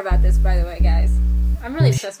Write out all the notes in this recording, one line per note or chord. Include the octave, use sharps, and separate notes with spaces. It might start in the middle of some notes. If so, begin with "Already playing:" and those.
G#1
A#1
C3